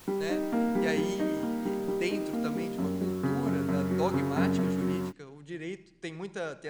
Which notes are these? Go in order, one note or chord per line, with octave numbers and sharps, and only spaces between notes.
G3
D#4
A#3
G3
G3
D#4
A#3
G3
G3
D#4
A#3
G3
F#2
F#3
C#3
F#2
F#2
F#3
C#3
F#2
F#2
F#3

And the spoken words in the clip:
né? E aí, dentro também de uma cultura da dogmática jurídica, o direito tem muita, tem